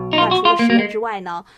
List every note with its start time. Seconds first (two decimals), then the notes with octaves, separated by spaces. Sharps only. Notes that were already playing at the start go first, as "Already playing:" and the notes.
Already playing: B1 B2
0.13 D#4
0.18 F4
0.31 F#4
0.45 F4
0.59 A#3
0.70 A#3
0.79 G#3